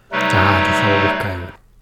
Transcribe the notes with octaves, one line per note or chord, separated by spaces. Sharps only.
C3 F#3 G3 A3 D#4 B4